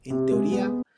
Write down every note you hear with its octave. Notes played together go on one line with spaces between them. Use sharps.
C3
G#3
B3